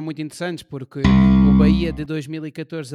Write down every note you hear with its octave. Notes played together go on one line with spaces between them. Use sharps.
C2